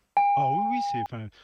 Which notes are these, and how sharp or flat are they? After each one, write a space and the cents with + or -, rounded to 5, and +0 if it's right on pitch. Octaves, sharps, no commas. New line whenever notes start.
G#5 -45